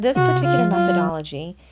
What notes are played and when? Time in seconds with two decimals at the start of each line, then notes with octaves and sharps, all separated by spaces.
0.16 C3 F#4
0.26 B2
0.35 C3
0.45 C#3 F4
0.58 F3
0.73 F#3 F4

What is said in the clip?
this particular methodology